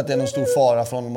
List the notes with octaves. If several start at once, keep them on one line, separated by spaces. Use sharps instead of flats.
B4
C#5
C#5
B4